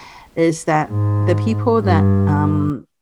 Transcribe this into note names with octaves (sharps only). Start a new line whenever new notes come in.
G#2
G2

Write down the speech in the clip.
is that the people that um,